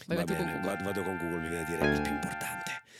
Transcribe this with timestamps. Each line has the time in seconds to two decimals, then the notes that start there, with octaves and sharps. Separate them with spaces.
0.27 F5 G5 A5
1.81 D2 G#5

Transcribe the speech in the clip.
Vai Va bene, con Google. Vado, vado, con Google, mi viene a dire il più importante,